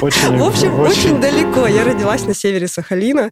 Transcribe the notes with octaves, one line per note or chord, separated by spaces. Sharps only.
C2 C3 F3 G#3
G2 D3 F3 G#3 C4
G2 D3 F3 G#3 C4
G2 F3 C4 F4 G#4
G2 F3 C4 F4 G#4
A#2 G3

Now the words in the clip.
Очень, в общем, очень, очень далеко. Я родилась на севере Сахалина.